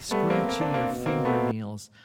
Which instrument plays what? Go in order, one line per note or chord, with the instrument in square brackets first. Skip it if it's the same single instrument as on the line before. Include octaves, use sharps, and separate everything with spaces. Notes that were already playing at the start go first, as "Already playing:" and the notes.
[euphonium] G3 [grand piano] A3 B3
[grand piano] A#3 C4
A#3 C4
C4 D4
A#3 C4
[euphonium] B2
[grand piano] A#3 C4
A3 B3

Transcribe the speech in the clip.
scratching your fingernails